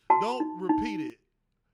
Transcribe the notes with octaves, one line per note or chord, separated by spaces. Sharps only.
F#4 A5
D#4
D#4